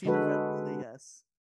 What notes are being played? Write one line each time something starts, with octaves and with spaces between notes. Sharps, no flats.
D3 G#3 F#4 A4 B4